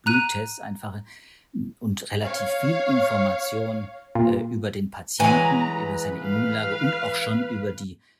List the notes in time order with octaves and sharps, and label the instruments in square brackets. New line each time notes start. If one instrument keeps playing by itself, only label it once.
[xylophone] A#5 F#6 D#7
[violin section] C#5 F5
[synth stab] A#2
[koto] E3 F#3 G#3 [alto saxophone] B4 [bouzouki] G#5 [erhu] A#5
[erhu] F5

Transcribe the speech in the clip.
Bluttests einfache und relativ viel Information äh, über den Patienten, über seine Immunlage und auch schon über die